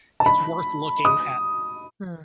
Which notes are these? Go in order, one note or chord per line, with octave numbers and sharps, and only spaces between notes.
A5
B5
D#6